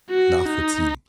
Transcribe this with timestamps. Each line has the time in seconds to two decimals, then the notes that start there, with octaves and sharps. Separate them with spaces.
0.10 F#4
0.49 D#4